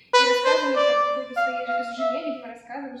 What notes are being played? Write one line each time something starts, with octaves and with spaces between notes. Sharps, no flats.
B4
C5
D5
F5
F5
E5